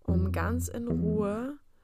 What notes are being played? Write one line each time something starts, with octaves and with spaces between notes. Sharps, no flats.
F2
E2
F2
E2
G2